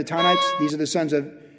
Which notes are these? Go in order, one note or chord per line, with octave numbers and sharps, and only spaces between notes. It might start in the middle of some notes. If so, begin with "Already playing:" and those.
C#5